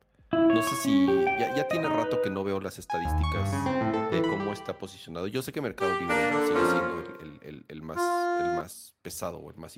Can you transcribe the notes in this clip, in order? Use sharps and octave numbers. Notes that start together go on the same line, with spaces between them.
E4
C#5
C#6
C#4
G4
G5
C5
D#5
D#4
B4
G#5
D#2
C#6
G2
C#3
C4
A2
A4
E3
B5
G4
G4
A#3 D4
D3
F#2 F3 A#3 C4 C#4 F4
F4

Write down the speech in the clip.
no sé si ya, tiene rato que no veo las estadísticas de cómo está posicionado. Yo sé que Mercado Libre sigue siendo el, más, el más pesado o el más